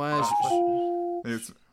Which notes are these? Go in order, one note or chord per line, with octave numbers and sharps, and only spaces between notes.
C6
A#5
G#5
G5
F4 F5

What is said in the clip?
ouais, Ah, je-